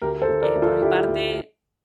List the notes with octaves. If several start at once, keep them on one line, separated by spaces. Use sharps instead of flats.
D2 G4 A#4
A4 C5
D2
A#4 D5
D2
F4 A4
D2 E4 G4
D2